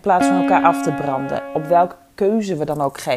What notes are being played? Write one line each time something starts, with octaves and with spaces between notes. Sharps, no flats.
C#4 F5